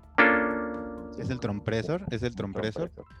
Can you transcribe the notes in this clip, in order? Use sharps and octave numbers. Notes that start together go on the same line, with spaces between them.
A#3 C#4 D4 F4 A4